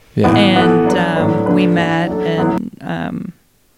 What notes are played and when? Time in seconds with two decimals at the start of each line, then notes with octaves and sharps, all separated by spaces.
0.24 A2 E3 B3 F#4 B4
0.55 E3 B3 F#4 A4
0.85 F#3 D4 B4
1.16 A2 F#3 A3 D4 B4
1.46 D3 A3 D4 B4
1.78 E3 D4 F#4
2.07 F#3 D4 A4
2.38 F#3 B3 E4 B4